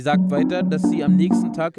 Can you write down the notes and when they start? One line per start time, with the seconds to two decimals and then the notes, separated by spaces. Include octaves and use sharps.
0.13 F#3
0.37 C4 D#4
0.61 F#3
0.84 A#3 D4
1.08 F#3
1.31 A#3 D4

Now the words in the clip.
sagt weiter, dass sie am nächsten Tag